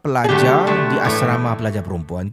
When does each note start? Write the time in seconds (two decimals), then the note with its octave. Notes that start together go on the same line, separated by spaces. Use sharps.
0.24 G#4
0.29 D3 F#3 A3 G4
0.67 D3 F#3 A3
1.05 A2 E3 A3